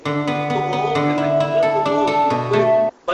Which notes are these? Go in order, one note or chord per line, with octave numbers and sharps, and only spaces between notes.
D3
B3
B3
B3
D3
E4
E4
A4
D4
A4
B2
A3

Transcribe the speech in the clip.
en el tomo 2, en la introducción del tomo 2 y después va